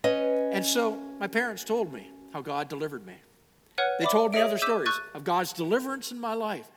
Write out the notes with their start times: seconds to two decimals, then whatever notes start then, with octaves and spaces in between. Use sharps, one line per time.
0.04 C#4 B4 D#5
3.78 B4 C#5 F#5 F6 F#6 D#7
4.01 D5 E5 B5 D6
4.33 G#4 C#5 D#5 E5 D7
4.62 D6 E6 G6 B6 D#7 E7
4.86 C#6 E6 F#6 G6 A6 D#7